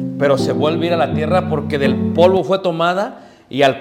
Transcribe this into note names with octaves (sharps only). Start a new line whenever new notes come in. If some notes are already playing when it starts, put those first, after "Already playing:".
Already playing: C3 F#3 C4
A2 F#3 B3 E4 G4
F#2 D#3 A3
G2 F#3 A3